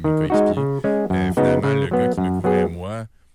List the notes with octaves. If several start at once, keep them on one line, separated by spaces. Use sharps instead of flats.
D#3
G#3 D#4 F#4
C#3
G#3 C#4 G#4
F#2
C#3 B3 D#4 F#4
C#3
F#3 B3
F#2
F#3 B3 G#4